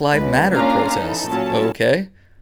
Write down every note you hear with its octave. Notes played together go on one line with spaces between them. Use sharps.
C#2 G#3 B4
A#3 C#4 D4 F4 F5 A#5
E3 D#4 A4
A#2 F#3 C#4 A5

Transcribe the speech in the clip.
Lives Matter protest, okay?